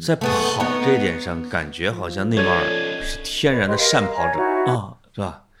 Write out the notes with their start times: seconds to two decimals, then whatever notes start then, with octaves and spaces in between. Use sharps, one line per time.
0.21 A3 B3 G#4
0.60 B3 D#4 C#5
1.91 F3
2.37 C#4 D#4 A4 C#5 D5 G#6
3.51 B4 C#5 D#5
3.66 G4 D#5 C6
3.78 A#4 F5
4.16 C#5 D5 G#5 A#5
4.37 D#4 E4 F#4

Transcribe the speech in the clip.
在跑这一点上，感觉好像内马尔是天然的善跑者，啊，是吧？